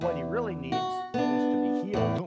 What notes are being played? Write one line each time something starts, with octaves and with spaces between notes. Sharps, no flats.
E2
F#4
B3 D4
E2 A2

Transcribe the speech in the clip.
what he really needs is to be healed.